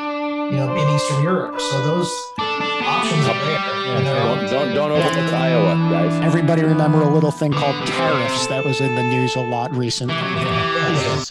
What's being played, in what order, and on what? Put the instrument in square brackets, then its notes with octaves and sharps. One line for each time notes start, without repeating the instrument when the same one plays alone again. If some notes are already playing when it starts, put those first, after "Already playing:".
Already playing: [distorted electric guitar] D4
[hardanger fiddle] C5
B4
[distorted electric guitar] D4 [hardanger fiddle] A4
[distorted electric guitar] D4
[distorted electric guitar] B3 [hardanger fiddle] G4
[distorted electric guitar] A3
G3
[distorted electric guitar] E3 [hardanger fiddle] C4
[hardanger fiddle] B3
D4
B3
[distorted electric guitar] D3 [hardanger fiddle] B3
[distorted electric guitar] C3
[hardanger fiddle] C4
[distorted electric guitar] D3
C3
[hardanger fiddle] A4
[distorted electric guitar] E3 [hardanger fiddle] G4
[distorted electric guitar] F#3
E3
F#3
E3
D3
C3